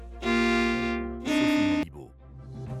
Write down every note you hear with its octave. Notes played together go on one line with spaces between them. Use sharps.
A#3 F4 G4
C4 D4 D#4